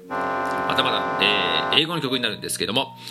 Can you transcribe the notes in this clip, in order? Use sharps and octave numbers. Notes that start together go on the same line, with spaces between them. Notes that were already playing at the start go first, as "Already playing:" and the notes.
F#2 C#3 C4 D4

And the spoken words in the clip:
またまた、えー、英語の曲になるんですけども